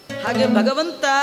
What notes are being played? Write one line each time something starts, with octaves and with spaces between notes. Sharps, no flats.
C#4
B3
A3
B3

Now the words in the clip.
ಹಾಗೆ ಭಗವಂತ